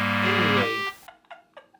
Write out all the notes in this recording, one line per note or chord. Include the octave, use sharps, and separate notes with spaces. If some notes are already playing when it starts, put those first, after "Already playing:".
Already playing: G#2 G3 A#3
G#4
G4